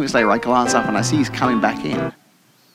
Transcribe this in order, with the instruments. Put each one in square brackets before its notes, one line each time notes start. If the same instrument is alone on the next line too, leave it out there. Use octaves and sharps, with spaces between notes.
[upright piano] A#4 C7 D7
[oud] B3 D5 E5 [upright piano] C4 G4
[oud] B2 F3
A2 F#3
[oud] D#3 A3 C#4 [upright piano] C#6
[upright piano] C3 E3 [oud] A#3